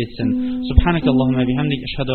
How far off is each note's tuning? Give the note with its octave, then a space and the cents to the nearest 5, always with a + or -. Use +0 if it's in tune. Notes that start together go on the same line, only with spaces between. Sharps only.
B3 +35
B3 +45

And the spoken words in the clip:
etsin. Subhanakallohumma bihamdik ashhadu